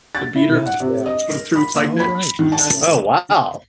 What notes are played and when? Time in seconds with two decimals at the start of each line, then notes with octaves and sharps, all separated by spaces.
0.15 A6
0.36 E4
0.66 F#5
0.80 C3
1.06 D#5
1.30 A#4
1.56 B5
1.74 A#3
2.00 B5
2.39 D#3
2.52 A5